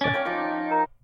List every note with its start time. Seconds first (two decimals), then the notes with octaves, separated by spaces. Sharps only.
0.01 C#4 D5
0.13 C#5 F5 G5
0.25 F3 D#4 D6
0.71 A#4 A#5